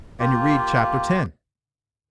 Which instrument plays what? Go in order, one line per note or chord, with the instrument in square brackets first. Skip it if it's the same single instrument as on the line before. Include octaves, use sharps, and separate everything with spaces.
[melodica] A#3 F4 G4